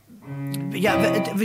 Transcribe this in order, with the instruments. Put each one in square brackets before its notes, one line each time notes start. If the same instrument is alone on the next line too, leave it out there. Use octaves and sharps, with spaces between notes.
[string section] C#3
[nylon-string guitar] C3 [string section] F3 B5 [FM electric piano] E4 C#5 [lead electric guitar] G4 D#5